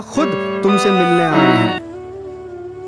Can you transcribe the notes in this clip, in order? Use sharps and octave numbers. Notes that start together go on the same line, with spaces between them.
G3 C#5
B3 D#6
F#5
F#3 D#4 E4 F#4 A#5